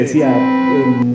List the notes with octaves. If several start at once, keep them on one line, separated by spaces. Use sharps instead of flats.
C4 B4